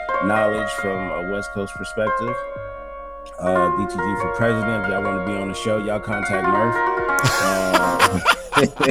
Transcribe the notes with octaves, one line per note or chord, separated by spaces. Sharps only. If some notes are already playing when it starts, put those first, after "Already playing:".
Already playing: D#5 F5
C5
C#5
D#5
D#5
F5
C5
C#5
F#4
F4
A#4
C#5
D#5
F5
F5
C#5
F5
F#5
F5
F#4
F4
D#4
A#4
F#4
F4
C#4
C#4
A#3 C4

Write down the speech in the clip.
knowledge from a West Coast perspective. Uh, BTG for president. If y'all want to be on the show, y'all contact Murph. Uh,